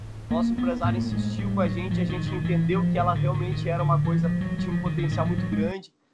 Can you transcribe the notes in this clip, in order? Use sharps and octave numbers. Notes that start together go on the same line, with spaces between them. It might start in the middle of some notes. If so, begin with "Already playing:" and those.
Already playing: A2
A#3
B3
A2 A#3
G#3
G3
F#3
F3
D#3
D#3
E3
F3
A2 D#3
D3
D#3
D#3
D3
E3
F3
F#3
F#3
F3
D#3
D3
A2 D#3
F3
F#3
G#3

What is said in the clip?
Nosso empresário insistiu com a gente, a gente entendeu que ela realmente era uma coisa, tinha um potencial muito grande.